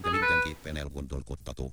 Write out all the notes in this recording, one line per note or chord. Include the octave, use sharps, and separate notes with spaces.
G#4
A4
B4